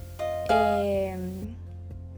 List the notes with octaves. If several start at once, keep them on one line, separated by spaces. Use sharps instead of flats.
F4 D#5
G#4 D#5 F5